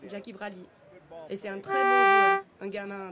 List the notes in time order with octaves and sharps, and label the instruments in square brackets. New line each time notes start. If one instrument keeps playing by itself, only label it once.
[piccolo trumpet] G4